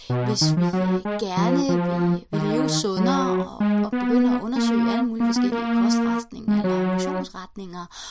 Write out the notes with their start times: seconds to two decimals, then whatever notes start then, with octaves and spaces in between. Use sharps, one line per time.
0.10 B2
0.41 D#3
0.57 F3
0.73 F#3
1.05 G#3
1.37 F3
1.69 F3
2.33 D#3
2.97 F#3
3.60 G#3
3.92 B3
4.56 A#3
5.20 A#3
5.36 B3
5.52 A#3
6.48 G#3
6.64 F#3